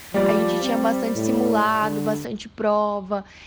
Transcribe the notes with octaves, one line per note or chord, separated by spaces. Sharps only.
F3 G3 D5
C4
A2
D3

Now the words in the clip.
A gente tinha bastante simulado, bastante prova,